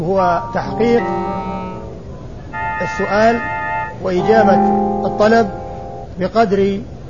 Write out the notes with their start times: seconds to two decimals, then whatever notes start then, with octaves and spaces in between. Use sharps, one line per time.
0.17 A#5 D6
0.64 C#3 G3
0.98 F#3 F4 G4 A#6 B6
1.28 A2
2.53 D#5 F5 A5
4.16 F3 G#3 G4 B5